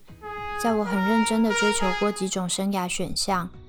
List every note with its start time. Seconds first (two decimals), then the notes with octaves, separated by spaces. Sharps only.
0.23 G#4
0.86 A#4
1.50 A#4
1.81 G#4